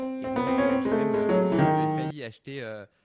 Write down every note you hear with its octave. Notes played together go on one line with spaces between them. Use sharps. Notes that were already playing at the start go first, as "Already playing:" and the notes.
Already playing: C4
C4
B3
C4
C#4
C4
G#3
A3
G#3
F#3
E3
D#3